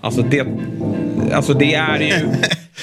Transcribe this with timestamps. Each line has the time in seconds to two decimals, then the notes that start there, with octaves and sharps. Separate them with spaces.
0.10 C2 C3 F3 G#3
0.46 B1 A2 E3
0.80 A2 E3 G#3 D4
1.16 E1 D2 C3
1.52 C3 G#3 D4 A4
1.87 G#1 G#2 G#3 C4
2.23 C3 F3 A3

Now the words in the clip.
Alltså det, alltså det är ju...